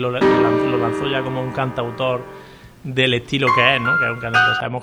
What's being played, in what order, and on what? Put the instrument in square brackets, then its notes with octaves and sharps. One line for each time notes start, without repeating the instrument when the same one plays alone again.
[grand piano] F2 G3 D#4
C6 C#6 C7
F6
F#5 D#6 F#6 G6 D#7 F7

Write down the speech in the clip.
lo, lo lanzó ya como un cantautor del estilo que es, ¿no? Que es un sabemos